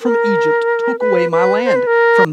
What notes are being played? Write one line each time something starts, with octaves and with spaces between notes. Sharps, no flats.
A#4
B4
B4
C5
B4
A#4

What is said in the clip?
from Egypt, took away my land, from